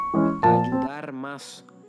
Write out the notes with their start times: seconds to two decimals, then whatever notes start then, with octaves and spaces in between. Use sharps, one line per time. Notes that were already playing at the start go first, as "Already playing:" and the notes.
Already playing: C#6
0.14 E3 G#3 C#4
0.43 A#2 F3 A#3 A5
0.72 C4